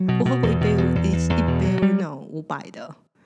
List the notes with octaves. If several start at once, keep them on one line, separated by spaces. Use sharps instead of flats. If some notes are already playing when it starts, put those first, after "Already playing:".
Already playing: F#3
B2
B2
E2
B2
E2
E2
E2
E2
B2
F#3
G3